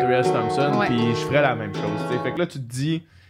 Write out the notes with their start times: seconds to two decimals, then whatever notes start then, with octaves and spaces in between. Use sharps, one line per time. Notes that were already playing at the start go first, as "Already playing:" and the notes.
Already playing: B2 B3
0.23 D#3 F#3 A3
0.60 E4
0.73 E4
0.86 D#4
0.98 D#3 A3
1.74 C#3 E3 A3 C#4
1.87 D#4
2.00 C#4
2.12 D#4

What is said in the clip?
Hunter S. Thompson, Ouais. puis je ferais la même chose. Fait que là, tu te dis,